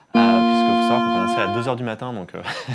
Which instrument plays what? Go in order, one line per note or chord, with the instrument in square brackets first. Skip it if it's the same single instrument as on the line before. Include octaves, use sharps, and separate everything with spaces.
[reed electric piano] A#3 [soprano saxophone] F4